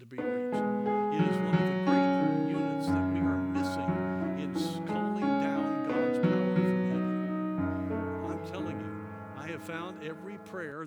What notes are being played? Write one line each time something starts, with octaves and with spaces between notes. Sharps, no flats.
B3
G#3
G#4
F#3
F#3
C#4
D#3
C#4
F#2
F#2
C#4
F#3
E4
E3
G#3
C#4
D#4
B3
F#3
F#3
D#4
D#4
F#2
A3
E3
G#2